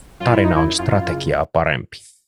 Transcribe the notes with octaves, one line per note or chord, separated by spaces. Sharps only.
F#2 F4
E4
D#4
F#2
E4
F#2 F4
C#3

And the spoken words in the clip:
tarina on strategiaa parempi?